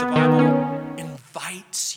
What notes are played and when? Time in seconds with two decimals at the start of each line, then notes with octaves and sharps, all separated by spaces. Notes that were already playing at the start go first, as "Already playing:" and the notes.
Already playing: B3
0.16 D#3
0.39 C#4